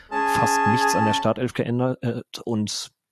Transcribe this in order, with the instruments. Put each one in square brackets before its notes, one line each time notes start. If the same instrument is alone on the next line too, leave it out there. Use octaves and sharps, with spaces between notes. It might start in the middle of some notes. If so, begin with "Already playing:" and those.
[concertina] C#4 A5 [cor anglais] G#4